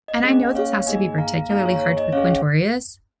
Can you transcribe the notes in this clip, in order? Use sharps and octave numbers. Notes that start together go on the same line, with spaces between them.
D#5
A#3 C#4 G#4 D#5
C#5 F5
A#3 D#4 G#4 D#5 G#5
F5 A#5
A#3 D#4 G#4 F5 A#5
C#5
C#5
D#5
C#4 G#4 C#5 F5